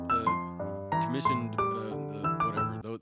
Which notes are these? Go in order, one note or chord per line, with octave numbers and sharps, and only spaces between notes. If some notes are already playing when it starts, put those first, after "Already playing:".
Already playing: F2 E3
E6
F3 C6
G2
E3 A#5
A2 C6
G3 D6
D3
E3 E6
D6
A2 E6